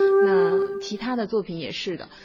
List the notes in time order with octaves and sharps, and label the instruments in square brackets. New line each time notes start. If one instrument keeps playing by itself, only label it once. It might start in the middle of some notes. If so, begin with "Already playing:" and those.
Already playing: [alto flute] G4